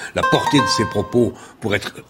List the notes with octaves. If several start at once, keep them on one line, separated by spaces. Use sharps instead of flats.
C5
B5
A#5
C5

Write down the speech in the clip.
la portée de ses propos pour être